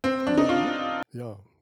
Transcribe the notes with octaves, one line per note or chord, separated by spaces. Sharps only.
C4
D4
D#4
F4